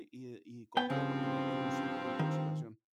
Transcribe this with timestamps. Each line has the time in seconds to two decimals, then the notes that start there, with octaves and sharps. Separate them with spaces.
0.77 B3 G5
0.90 G2 C#3 F3 C4
2.19 D#3